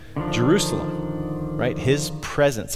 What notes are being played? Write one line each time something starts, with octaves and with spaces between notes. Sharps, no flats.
D3 D#3 F3 D4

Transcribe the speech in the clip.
Jerusalem, right? His presence,